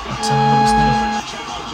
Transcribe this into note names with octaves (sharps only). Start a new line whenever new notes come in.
A3 G#5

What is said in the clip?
My time is now.